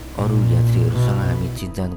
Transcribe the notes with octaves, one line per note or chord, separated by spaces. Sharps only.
A#2
B2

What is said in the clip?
अरू यात्रीहरूसँग हामी चिन्जान